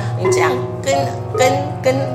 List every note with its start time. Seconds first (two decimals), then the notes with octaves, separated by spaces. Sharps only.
0.25 F#4
1.34 A4